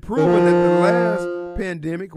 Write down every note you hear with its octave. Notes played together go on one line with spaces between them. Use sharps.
D#3
F3